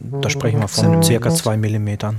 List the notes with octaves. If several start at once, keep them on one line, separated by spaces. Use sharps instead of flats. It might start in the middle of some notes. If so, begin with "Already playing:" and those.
C#3
D3
C#3
D3
D3
E3
E3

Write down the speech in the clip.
Da sprechen wir von circa zwei Millimetern.